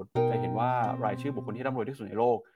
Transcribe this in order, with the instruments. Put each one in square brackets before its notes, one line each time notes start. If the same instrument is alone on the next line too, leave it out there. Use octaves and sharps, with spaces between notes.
[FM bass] B2 [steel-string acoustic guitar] D#4 A#4 G5
[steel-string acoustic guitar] C4